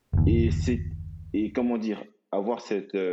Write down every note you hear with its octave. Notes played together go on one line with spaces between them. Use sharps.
F#1 D#2